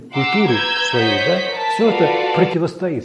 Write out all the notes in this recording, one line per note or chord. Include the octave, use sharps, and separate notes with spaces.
F#5 A#5 C6 D6 E6
B4 A#5 E6 G6 G#6
C5 C#5 D#5 F#5 G6 B6
A#4 A5 B6
F4 F#4 A4 B4 D5 F5